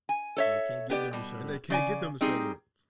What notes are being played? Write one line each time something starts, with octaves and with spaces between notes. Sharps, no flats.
G#5
A4 C#5 E5
B3 G4 D5
B2 G3
C#3 D5 G#5
G3 C4 D#4 G#4